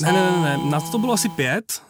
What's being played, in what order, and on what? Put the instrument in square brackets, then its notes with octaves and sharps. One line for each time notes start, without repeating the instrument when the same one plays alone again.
[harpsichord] E3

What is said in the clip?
Ne, ne, ne, ne, nás to bylo asi pět.